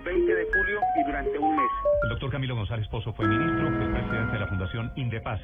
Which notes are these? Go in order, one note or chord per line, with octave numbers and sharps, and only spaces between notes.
F4
A4
G#6
F#5
F5
G#4
G5
C#6
D5
F6
B1 G#2 B2 E4 E6 G#6
F6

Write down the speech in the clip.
20 de julio y durante un mes. El doctor Camilo González Pozo fue ministro, es presidente de la Fundación Indepaz.